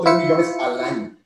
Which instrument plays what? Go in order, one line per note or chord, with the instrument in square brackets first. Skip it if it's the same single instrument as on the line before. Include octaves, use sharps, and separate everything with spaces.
[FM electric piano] E4 F4 E5 C#7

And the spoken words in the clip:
tres millones al año.